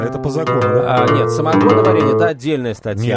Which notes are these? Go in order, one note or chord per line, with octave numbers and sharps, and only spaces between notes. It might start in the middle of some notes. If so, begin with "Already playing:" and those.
Already playing: C3
B2
B2
A2
A#2
G2
G#2
A2
G#2
A2